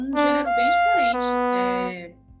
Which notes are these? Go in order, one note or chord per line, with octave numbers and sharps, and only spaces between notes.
D4
F5
B3